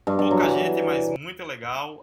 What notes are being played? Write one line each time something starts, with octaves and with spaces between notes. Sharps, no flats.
G2
G2
F#3
E3